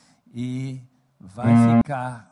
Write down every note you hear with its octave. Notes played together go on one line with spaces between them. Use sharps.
A#2